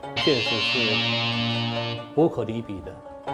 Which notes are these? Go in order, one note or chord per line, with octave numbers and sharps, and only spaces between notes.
A#2 C6